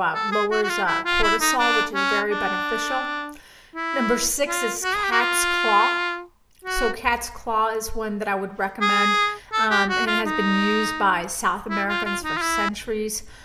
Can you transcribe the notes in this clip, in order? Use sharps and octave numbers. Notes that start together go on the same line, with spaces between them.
A4
G#4
F#4
F#4
F4
E4
F4
E4
D#4
D4
C#4
D4
E4
F4
F#4
G#4
G4
F#4
F4
F#4
G#4
A4
G4
F#4
F4
D#4
E4
F4
F4
D#4
F4
E4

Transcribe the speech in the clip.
uh, lowers uh, cortisol which is very beneficial. Number six is cat's claw. So, cat's claw is one that I would recommend um, and has been used by South Americans for centuries